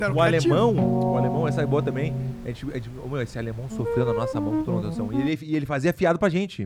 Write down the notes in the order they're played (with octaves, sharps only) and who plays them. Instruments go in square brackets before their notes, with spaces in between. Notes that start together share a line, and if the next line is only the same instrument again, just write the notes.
[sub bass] C3
[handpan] F#3 A#3
[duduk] A3
A#4
A#4
C5
D4
D#4
F3
E3
A#3
C#4